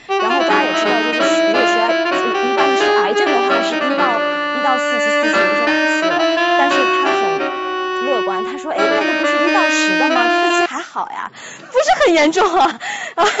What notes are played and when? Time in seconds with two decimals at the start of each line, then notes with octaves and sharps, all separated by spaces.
0.10 G4
0.19 F#4
0.29 F4
0.40 E4
0.50 F#3 G#3 D#4
0.74 E4
0.85 F#3 G#3 D#4
1.13 D#4
1.20 G3 C#4 E4
1.54 G#3 D4 F4
1.88 E4
2.05 F4
2.11 C#4 D#4 F#4
2.34 G4
2.57 D4 E4 G4
2.80 D#4 F4 G#4
3.16 G#4
3.26 D4 E4 G4
3.49 G3 C#4 E4
3.72 D#4
3.80 D4
3.90 C#4
3.98 F3 G3 D4
5.23 D#4
5.33 F3 G3 D4
5.67 D#4
6.02 E4
6.10 F4
6.19 E4
6.37 F4
6.71 C#4 D#4 F#4
7.05 D4 E4 G4
7.39 C#4 D#4 F#4
8.78 G3 C#4 E4
8.90 D4
9.01 D#4
9.24 D4
9.46 D#4
10.10 E4
10.15 F4
10.50 F4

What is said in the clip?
然后大家也知道，就是如果舌癌，一般的是癌症的话，是一到一到四期，四期已经是晚期了。但是他很乐观，他说：“哎，那个不是一到十的吗？四期还好呀，不是很严重啊。”